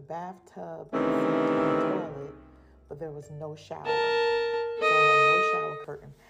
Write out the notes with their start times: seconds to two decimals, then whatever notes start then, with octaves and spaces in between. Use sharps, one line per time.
0.93 C3 D#3 E3 A3 C4 C#4
3.85 A#4 A5
4.77 A4 D#5